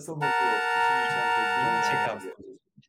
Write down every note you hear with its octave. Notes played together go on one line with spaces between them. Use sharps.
A#4 F#5 A5 A#5